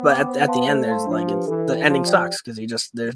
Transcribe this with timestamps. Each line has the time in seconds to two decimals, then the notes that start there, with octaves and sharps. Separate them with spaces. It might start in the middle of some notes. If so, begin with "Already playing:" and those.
Already playing: B3 C5
0.08 G5 D6
0.29 C5
0.48 F5 A5 C6
0.67 A3 C5
0.88 F5 A5 C6
1.07 F3 D4
1.27 G4 B4
1.47 E3 A4
1.67 D5 G5
1.87 F3 G4
2.07 D5 G5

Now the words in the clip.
But at, at the end, there's like it's the ending sucks because he just there's